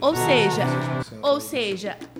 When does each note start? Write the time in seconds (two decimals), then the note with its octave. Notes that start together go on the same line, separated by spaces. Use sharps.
0.11 B2 D#3 F#4 A4 A#5
0.56 C3 E3 D4 E4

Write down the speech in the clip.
Ou seja, ou seja,